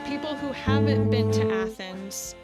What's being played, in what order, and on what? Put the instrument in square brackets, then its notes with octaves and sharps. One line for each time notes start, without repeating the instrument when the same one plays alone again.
[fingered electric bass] G#2 [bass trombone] A3
[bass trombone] A3